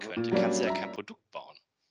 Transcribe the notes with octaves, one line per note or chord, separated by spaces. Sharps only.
A#2
F#3 G3 A#3 C#4 D4
E5 A#5